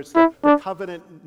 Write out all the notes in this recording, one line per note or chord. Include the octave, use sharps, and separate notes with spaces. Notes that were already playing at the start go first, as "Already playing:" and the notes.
E4
D4